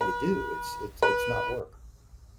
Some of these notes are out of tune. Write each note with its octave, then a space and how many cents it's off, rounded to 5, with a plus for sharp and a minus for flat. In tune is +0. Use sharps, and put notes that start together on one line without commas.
B4 -40
B4 -25